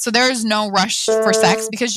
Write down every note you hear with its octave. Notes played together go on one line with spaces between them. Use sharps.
A3